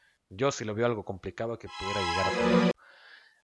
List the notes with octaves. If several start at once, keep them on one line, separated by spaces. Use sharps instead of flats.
G#5 B5 C6 E6 G#6
F3 F#3 A#3 B4 D5 D#6